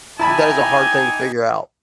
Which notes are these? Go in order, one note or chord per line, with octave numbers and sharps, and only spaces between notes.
D#4 E4 G4 G#5 A5 B5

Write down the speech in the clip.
that is a hard thing to figure out.